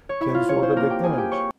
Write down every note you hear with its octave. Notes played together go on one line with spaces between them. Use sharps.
C#5
E4 E5
F4 F5
C#4 C#5
C4 C5
A#3 A#4
G4 G5
G#4 G#5
G4 G5
C#5 C#6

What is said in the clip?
kendisi orada beklememiş.